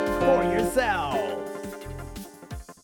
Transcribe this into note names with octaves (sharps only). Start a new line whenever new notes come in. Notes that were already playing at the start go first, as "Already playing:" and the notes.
Already playing: G#3 D4 F4 C5
F3
G#3 D4 G4 D5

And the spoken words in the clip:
for yourself.